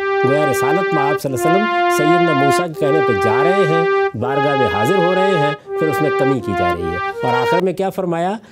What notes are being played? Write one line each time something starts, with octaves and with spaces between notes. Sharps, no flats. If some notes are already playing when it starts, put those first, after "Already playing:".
Already playing: G4
F4
G4
G#4
G4
F4
G4
A#4